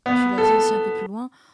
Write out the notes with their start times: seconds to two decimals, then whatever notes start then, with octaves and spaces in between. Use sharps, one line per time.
0.06 B3
0.38 A4